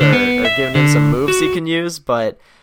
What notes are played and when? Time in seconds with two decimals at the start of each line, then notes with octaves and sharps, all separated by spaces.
0.01 D3
0.13 B3
0.45 E5
0.75 D3
1.28 F#4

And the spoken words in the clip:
or or giving him some moves he can use, but